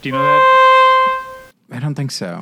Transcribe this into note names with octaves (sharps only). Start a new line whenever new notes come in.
C5